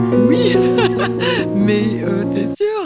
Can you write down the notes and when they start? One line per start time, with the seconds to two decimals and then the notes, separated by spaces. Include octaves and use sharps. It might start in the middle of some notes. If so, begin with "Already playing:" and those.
Already playing: A#2 F#4
0.12 B3
0.33 F3
0.54 F#4
0.76 A#2
0.96 A#3
1.17 F3
1.38 D#4
1.61 A#2
1.81 A#3
2.03 F3
2.24 C#4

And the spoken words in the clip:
oui, mais euh, t'es sûr?